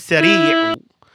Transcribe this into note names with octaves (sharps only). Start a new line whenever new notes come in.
E4